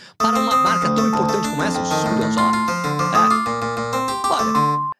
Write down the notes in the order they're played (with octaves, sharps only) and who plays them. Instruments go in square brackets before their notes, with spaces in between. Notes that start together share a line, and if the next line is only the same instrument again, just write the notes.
[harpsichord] A3 [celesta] D#6
[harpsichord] C4
[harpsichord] C4 [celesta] D#6
[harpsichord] F3
D2
A3
[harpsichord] D2 [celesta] A5
[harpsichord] A3
D4
F2
[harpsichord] F2 [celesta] G5
[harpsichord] D#3 [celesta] A5
[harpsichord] A2
A2
[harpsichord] F4 [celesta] C6
[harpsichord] F4
F3
D3
[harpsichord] F3 [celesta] D6
[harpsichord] A3 [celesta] D#6
[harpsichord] F4 [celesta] D6
[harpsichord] A#2
A#2
A#2
[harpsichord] C4 [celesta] C6
[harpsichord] G4
[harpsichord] G4 [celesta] D6
[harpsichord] A3 [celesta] D6
[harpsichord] D3 [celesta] C6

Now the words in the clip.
para uma marca tão importante como essa, o sub duas horas. É. Olha,